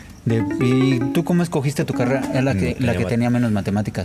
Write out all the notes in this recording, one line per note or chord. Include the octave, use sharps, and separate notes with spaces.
C#4
D4
E4
G4
G4
F#4
E4
C#4
C#4
B3
C#4
D4
C#4